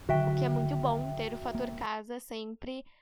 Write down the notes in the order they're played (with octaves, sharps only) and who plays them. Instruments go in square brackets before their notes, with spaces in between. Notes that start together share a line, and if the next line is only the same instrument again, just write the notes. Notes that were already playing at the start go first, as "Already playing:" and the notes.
[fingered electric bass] D3 D#3 F#3 [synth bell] F#4 E5 G5
[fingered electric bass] A#3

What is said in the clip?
o que é muito bom ter o fator casa sempre